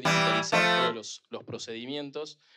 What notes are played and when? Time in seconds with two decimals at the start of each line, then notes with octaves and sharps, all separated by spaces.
0.05 E3 G3
0.52 F3 A3